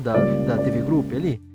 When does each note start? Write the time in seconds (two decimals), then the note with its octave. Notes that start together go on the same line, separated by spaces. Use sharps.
0.14 C#2 C#3 G3 A#3 D5
0.58 D5